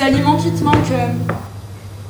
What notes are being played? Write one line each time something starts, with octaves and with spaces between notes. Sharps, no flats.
A2 E3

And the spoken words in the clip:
aliments qui te manquent euh